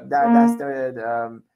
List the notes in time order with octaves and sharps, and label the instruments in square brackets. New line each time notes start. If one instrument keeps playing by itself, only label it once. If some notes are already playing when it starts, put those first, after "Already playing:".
[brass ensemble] A#3